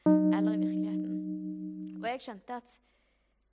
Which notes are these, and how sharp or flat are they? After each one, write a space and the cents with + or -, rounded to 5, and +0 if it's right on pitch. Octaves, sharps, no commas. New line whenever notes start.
F#3 +0 D#4 -25